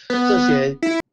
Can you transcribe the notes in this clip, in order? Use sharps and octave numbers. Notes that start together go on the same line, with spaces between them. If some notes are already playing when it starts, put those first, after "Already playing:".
B3
E4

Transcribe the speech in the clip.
这些